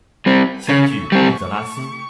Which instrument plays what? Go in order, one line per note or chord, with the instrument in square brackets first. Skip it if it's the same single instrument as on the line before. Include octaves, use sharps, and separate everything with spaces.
[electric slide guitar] G3 C4
C#3
G3 C4